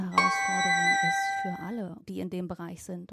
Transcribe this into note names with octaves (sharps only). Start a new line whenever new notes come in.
G5 C#6 B6